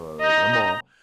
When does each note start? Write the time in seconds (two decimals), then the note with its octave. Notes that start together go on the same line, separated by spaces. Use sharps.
0.21 D#5 A#5 G6